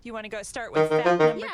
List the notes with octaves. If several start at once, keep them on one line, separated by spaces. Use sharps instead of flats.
D#3
D#3
F3
D#3